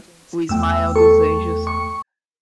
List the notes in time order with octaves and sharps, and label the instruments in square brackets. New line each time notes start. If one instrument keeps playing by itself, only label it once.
[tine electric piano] E2 A3 G5 [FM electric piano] E6
[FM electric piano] A4 C#6
C#6